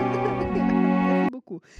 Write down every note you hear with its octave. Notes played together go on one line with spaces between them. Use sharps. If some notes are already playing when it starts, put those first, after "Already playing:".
Already playing: B2 G3 C#4 G4
F#3 A#3 C#4 F#4